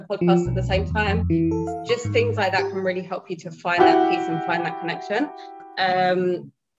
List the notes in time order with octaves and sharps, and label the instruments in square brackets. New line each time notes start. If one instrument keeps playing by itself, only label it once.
[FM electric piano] F3
B1
E2
E2
F2
E3
A4
F5
C#6
G#2
A#5
G4
[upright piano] E4 F#4 G4 F#5